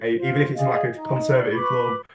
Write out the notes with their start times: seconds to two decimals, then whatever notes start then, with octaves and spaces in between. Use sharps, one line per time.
0.18 F4 C5
0.54 G#4 D5 D#5 F5
0.94 D#4 D#5
1.36 D5
1.53 B4 B5 C#6 D6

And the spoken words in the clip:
a, even if it's in like a conservative club